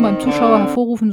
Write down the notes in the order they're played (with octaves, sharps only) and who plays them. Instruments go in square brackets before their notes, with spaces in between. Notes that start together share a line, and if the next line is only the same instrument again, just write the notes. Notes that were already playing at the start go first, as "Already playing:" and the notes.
Already playing: [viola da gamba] D#3 [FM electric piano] C4
[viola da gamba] D3